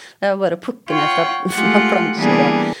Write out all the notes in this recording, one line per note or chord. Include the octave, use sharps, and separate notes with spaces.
F4 C#5 F#5 G5
G#3 A3 F4 G4 F#5
E3 G3 A#3 B3 D4 G#4